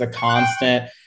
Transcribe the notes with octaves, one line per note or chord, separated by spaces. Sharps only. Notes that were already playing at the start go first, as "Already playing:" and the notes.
C#6
C6
F#6
G5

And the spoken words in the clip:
a constant